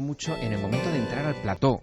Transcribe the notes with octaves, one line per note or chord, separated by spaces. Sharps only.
A#1 E5 A5
B2 F#3 G3 B4 C5 A5